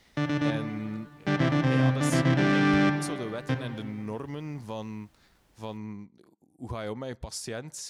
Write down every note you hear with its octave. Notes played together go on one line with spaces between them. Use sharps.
D3
D3
D3
D3 G3
C3 E3
D3
C3
D3
C3 E3
C3 E3
D3 G3
C3